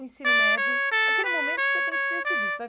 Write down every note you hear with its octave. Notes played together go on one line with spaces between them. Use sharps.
D5
C#5
A4
B4
C#5
C#5
D5